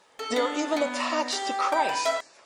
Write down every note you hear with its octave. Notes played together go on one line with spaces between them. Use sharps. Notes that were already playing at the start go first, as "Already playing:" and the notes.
A4
D4
B3
G4
G5
B4
E5